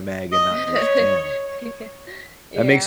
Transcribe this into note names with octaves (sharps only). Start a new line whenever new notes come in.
D#5
C#5